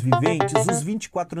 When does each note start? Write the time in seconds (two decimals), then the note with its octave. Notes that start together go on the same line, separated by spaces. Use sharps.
0.12 F4
0.26 A3
0.40 G3
0.55 A3
0.69 A#3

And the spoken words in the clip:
viventes, os 24